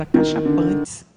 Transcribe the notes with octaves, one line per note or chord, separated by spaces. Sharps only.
D#3
D3